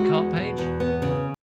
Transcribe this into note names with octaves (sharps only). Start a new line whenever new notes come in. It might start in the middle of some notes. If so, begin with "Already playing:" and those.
Already playing: G#3 F#4
E2
B2
E2
B3
C#3